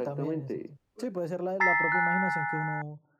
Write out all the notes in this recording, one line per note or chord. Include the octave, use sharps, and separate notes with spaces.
G#5 A#5 E6 A6 B6 C7
G#5 F#6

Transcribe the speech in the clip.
Exactamente. exacto. Sí, puede ser la, la propia imaginación que uno...